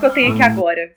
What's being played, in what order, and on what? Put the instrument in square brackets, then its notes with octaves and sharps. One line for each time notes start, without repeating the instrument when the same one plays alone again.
[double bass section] A2